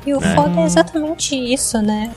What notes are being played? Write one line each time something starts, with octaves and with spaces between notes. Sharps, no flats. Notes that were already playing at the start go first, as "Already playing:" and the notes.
G3
E3
F3